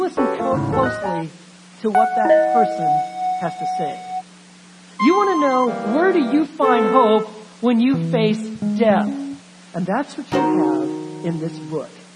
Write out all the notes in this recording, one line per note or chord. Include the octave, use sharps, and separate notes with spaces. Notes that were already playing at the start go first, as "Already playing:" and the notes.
C#4 F#4 G4 A4 B4 C#5
A3 A#3 F4 A4
G#1 A2 C#3
E1 A1 A2 A4 B4
D#5 F#6
D5 G#5 A#5
F#5
E4 D#5
C6
E3 G3 A#3
B3 C4 A4
E3
A3
G#3
G#3
C#4
D#3 F#4 C5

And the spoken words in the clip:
listen co- closely to what that person has to say. You want to know where do you find hope when you face death? And that's what you have in this book,